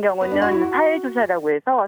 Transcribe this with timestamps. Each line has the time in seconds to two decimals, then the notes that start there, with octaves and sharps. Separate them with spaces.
0.21 B3
0.31 D4
0.42 F#4
0.51 E4
0.61 F#4